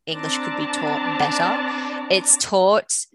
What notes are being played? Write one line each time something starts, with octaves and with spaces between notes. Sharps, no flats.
C4 D4 D5 A5 A#5